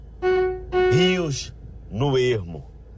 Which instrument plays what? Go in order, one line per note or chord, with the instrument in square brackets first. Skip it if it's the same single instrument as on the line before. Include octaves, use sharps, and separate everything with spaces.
[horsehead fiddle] F#4
F#4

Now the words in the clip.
rios no ermo.